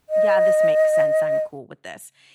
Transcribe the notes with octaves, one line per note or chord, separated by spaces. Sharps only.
D#5